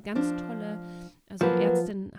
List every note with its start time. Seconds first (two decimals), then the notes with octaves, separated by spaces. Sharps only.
0.15 F3 D4
1.41 F3 F#3 A#3 B4